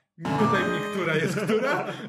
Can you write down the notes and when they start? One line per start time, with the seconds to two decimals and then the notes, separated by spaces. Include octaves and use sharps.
0.25 F#2 B2 D3 E3
0.38 D#1 B2 A3 A#5 D6
0.54 G#3 D4 D#5 G6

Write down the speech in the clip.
Nie pytaj mnie, która jest która,